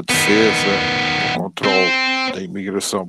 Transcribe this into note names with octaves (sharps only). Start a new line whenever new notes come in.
D#3 B3
C4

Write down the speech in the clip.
defesa, no controle da imigração.